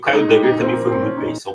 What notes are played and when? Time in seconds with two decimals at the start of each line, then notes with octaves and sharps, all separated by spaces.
0.13 G#3 D#4
0.28 G#3 G4
0.43 A#2 D#4
0.58 A#2 C4
0.72 F3 A#3
0.83 A#3
0.87 A#2 C4
1.02 F3 C#4
1.17 A#2 D#4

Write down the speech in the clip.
Kyle Duggar também foi muito bem. São